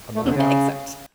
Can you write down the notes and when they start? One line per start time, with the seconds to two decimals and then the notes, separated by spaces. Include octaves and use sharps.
0.16 A3
0.23 E2
0.30 D3
0.37 C#3